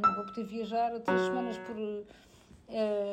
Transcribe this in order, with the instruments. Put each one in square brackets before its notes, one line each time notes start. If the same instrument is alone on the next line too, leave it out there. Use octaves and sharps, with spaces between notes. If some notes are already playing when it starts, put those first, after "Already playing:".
[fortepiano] E6
F#3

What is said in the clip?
Não vou poder viajar três semanas por. Uh,